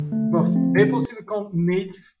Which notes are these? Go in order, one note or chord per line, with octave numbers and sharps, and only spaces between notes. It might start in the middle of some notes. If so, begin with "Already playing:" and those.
Already playing: D3
A3
F3
C4
D3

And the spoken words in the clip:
в Apple Silicon Native